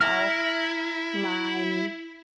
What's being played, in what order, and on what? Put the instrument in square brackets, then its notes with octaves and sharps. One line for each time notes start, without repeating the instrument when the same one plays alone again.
[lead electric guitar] E4 [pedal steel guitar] A#5 F6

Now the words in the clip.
auch mein